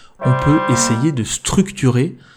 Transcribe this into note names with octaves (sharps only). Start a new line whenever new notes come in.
G3 C5 D5 E5
A#3 D#5